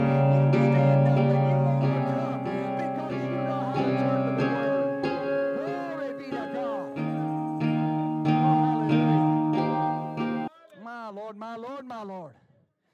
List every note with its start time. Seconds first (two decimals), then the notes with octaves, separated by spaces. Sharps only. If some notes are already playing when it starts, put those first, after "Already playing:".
Already playing: C#3 G3 A#3
0.53 C#3 G3 A#3
1.16 C#3 G3 A#3
1.81 C3 G3 C#4 G#4
2.45 C3 G3 C#4 G#4
3.10 C3 G3 C#4 G#4
3.74 C3 G3 C#4 G#4
4.38 C#4 G#4 C5
5.03 C#4 G#4 C5
5.67 C#4 G#4 C5
6.31 C#4 G#4 C5
6.96 D#3 A#3 D#4
7.60 D#3 A#3 D#4
8.25 D#3 A#3 D#4
8.89 D#3 A#3 D#4
9.53 A#3 D#4 G4 C5
10.17 A#3 D#4 G4 C5